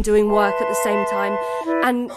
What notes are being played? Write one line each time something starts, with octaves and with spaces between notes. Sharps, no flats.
B4 E5 A5 C6
E4 B4 D5